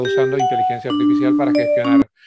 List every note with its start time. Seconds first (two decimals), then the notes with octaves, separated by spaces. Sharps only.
0.05 G4
0.40 F#5
0.90 D4
1.55 D5
1.85 C#4